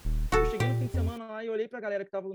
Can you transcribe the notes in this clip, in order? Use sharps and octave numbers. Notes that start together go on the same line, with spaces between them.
D#1
D#1 F#4 A4
A#2 G4
F2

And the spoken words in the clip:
Eu cheguei no fim de semana lá e olhei para a galera que estava no